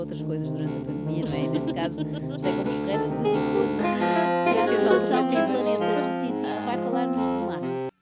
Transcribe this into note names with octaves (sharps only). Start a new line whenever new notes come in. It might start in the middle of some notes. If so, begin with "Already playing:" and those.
Already playing: D2
D#3
C3
D2
D2
D#3
C3
D2
D2
D#3
C3
D2
D2 B4
D#3
A4
C3
G#4
D2
G#2 G4
G#3
F4
F3
E4
C4
G#2 F4
F4
G#3 F#4
G4
F3 F#4
C4 F4
G#2 E4
G#3
D#4
F3
D4
C4
G#2
G#3
F3
C4
F2
F3
C3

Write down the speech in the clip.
outras coisas durante a pandemia, não é? E neste caso, José Gomes Ferreira dedicou-se à exploração dos planetas. Sim, sim, ele Ah. vai falar-nos de Marte.